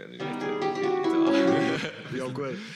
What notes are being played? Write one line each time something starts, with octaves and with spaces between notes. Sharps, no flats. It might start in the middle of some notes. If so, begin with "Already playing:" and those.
D#3 G3 B3
G#4
G4
G4
F#4
E4
C#4
F#4
G4